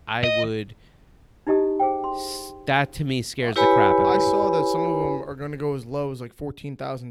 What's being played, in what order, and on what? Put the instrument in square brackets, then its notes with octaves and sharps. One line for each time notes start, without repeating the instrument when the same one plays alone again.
[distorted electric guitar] D#5
[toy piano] D#4 E4 G4 D#5 A5 D#6
G#4 C5 G5
C6
[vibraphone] E4 G4 B4 C#5 G#5 B5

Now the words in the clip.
I would that to me scares the crap out of I me. saw that some of them are going to go as low as like fourteen thousand